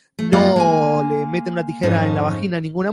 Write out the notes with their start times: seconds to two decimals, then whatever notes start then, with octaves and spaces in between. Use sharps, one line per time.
0.19 A3
0.33 F#2 G#3 A#3 F4 D5 F#5
0.56 G#3 A#3 G#5
1.83 F2 G#2 C#4 D#4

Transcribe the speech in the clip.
no le meten una tijera en la vagina a ninguna